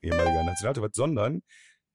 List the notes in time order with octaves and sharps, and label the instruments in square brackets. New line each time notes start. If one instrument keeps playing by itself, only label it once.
[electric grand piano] D5
C5
G5